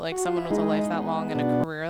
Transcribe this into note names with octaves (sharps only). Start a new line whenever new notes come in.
F#4
F4
E4
G#3 D#4
B3
B2 D4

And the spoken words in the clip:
like someone with a life that long and a career